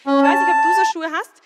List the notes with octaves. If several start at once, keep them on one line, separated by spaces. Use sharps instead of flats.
C#4
A5